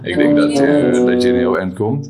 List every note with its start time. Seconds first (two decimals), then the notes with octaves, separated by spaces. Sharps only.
0.16 D3
0.54 C#3
0.67 D3
0.80 B2
0.92 B2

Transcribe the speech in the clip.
ik denk dat, je, dat je in een heel eind komt.